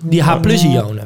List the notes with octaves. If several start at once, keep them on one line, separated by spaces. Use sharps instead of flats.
E3
E3
F3
E3
F3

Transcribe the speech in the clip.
Die H-ionen.